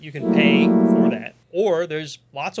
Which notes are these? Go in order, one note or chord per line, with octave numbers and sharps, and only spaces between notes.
F#3 G3 A3 A#3 E4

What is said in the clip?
You can pay for that, or there's lots Mm-hmm.